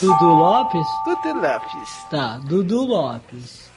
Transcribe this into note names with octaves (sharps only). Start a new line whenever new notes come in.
G5 A5 D6